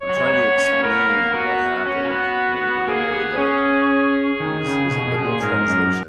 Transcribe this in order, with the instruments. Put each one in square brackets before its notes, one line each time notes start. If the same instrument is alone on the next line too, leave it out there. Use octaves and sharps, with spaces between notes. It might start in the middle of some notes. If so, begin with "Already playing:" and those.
Already playing: [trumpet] C#5
[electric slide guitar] F#3
G#3
A#3
B3
C#4
A#3
[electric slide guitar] B3 [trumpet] A#4
[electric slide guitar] A#3
[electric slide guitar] B3 [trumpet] F#4
[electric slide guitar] C#4 [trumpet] F#4
[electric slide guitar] A#3
B3
[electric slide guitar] A#3 [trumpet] G#4
[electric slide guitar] B3
[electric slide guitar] C#4 [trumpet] G#4
[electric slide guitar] D#3
C#3
B2
B2
A#2
[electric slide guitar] G#2 [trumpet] A#4
[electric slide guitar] F#2